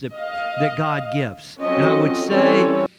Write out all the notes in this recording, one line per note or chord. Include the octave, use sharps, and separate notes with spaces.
D#5 F5
F3 F#3 C4 C#4 A4 D#5
E3 G3 C4 C#4 A4 C#5